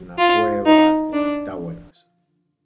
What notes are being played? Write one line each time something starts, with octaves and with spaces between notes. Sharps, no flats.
F4
D#4
D4